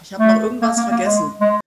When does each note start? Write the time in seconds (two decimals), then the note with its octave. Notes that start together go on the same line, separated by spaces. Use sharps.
0.19 A3
0.62 A#3
0.77 A#3
0.91 A#3
1.05 G#3
1.41 G#3